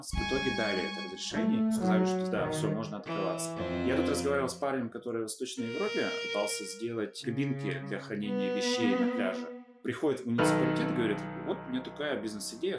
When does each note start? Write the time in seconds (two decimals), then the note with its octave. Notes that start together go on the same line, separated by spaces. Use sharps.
0.13 G3 G#3 G#5 C#6
1.31 A3
1.79 F#3
2.37 D#3
3.05 E3
3.56 F2 C4
5.62 A#4
7.24 C#3
8.26 B3
10.38 B1 D#3 D#4 A4 B4 F6